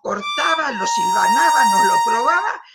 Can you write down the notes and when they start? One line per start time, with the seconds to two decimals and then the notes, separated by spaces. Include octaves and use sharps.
0.21 D6
0.69 A#5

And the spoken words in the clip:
cortaba, los silvanaba, nos lo probaba